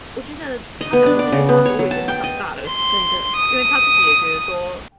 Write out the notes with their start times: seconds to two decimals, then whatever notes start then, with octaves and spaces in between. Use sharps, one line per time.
0.81 D#5
0.93 B3
1.06 D4
1.19 D5
1.32 C#3
1.49 B3
1.65 C#5
1.79 F#3
1.91 A5
2.08 G5
2.24 D#5
2.67 C6
3.36 D#6